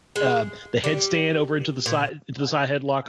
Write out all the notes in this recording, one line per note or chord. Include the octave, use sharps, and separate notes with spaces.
G#3
G3
A#2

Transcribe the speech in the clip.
uh, the headstand over into the side into the side headlock.